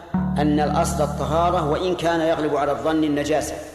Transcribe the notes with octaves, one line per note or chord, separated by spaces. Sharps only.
D2 F#3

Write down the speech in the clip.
أن الأصل الطهارة وإن كان يغلب على الظن النجاسة